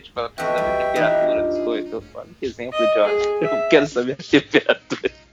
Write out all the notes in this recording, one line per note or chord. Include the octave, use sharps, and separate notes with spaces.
F2 F#4 B4 D#5 E5 G5 C#6
G3
E3 D#4 B4
D4 F4
D#5
G#4
E5